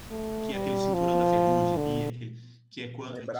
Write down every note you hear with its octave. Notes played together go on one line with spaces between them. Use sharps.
A3
G3
F3
D3